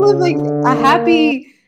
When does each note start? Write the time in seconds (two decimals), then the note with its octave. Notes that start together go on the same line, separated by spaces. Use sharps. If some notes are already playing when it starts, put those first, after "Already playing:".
Already playing: C#3
0.29 D3
0.77 A#3